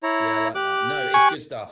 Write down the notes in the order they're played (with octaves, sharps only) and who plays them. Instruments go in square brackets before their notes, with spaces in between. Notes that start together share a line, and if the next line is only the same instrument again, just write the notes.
[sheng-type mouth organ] E4 C#5 A#5
G4 D6 F#6
[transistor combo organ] G#5 C#6